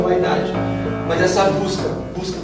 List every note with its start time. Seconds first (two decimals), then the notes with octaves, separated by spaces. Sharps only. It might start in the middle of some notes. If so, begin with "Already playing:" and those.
Already playing: A3
0.23 F#3
0.54 A1
0.85 A3
1.16 G#2
1.47 D3
1.79 G#1